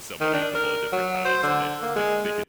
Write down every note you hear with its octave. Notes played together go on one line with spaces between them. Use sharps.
D#3
D4
A#4
F#3
C5
D3
A#3
G#3
G#3